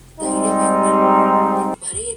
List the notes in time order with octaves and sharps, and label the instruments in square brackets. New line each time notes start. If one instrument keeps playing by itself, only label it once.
[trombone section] G#2 G3 C4 D#4